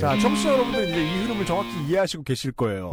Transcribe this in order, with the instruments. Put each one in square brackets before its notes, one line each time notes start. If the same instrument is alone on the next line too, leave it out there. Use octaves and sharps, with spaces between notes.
[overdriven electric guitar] C#3 F4 [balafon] G#3
[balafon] C5 [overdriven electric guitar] G5
[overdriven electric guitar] A#3 F4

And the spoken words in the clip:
자, 청취자 여러분들은 이제 이 흐름을 정확히 이해하시고 계실 거예요.